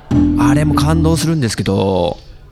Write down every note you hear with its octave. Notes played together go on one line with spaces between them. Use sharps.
E1 D4